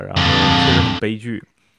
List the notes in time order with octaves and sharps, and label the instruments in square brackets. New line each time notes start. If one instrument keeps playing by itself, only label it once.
[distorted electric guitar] F2 D3